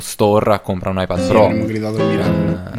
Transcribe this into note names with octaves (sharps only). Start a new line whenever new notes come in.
F#2 C4
E3 B3 G4 C#5
D#2 G#2 E3 G#3 C4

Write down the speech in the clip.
store a comprare un iPad sì, Pro. avremmo gridato il miracolo. Eh,